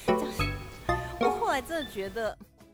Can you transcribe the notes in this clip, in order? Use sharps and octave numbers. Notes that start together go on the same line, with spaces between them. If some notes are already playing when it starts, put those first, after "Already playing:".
F#3 A3 G4 B4
G1 D#6 E6 G#6 C#7
B1 F4 D#5 A5
A#3 F#4 G#4
A6